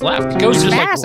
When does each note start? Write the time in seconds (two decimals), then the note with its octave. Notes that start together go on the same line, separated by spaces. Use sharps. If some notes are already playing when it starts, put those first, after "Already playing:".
0.01 C4
0.18 C3
0.35 F#3
0.53 D#3